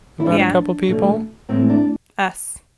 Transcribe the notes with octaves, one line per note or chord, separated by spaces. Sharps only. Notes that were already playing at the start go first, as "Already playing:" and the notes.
E4
G#2 F3 G#3 D4
E2 B2 A3
A2 E3 G#3 C4
D4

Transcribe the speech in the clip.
about Yeah. a couple people. Us.